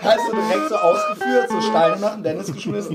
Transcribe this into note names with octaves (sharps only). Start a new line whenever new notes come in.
A#5
A3
D#4
D#5
G4
A3
D#5